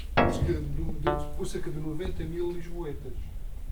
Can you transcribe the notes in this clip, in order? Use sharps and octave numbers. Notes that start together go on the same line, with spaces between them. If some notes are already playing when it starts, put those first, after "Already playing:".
G1 F2 A#3 C#4 E5
D3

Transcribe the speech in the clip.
por cerca de, de- por cerca de 90 mil lisboetas.